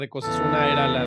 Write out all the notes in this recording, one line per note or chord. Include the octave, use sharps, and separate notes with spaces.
E2 C#3 E3 A4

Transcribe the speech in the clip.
de cosas. Una era la